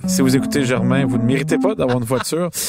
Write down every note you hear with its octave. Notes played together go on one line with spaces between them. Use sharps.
F#3
C4
A3
C3
F#3
C4
A3
D#3
C4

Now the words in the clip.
Si vous écoutez Germain, vous ne méritez pas d'avoir une voiture.